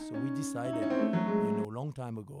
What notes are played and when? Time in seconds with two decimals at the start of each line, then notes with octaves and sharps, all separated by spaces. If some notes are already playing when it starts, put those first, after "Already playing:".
Already playing: D#4
0.14 C#4
0.65 E4
0.73 D#4
0.82 C#4
0.90 C4
0.99 A3
1.13 F#3
1.27 G#3